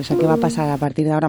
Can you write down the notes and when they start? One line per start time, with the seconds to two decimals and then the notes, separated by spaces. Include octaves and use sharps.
0.11 F4
0.19 B4
0.26 A#3